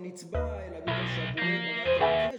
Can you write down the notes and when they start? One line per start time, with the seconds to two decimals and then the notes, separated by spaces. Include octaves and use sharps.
0.34 D#2 B4 D#5
0.88 B1 E4 A4
1.38 F3 A#4 F5 G6
1.85 E2 G#4 C5
2.01 D#2 G#4 B4 E5 F#5 G#5 G6